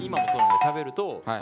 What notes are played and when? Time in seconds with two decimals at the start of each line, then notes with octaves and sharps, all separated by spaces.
0.17 F#5
0.28 F#5
0.39 A5
0.50 B5
0.61 F#5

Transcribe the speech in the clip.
今もそうなんだけど食べるとはい。